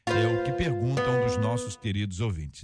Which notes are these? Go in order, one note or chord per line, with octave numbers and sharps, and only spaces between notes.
F4 B4 C5
B3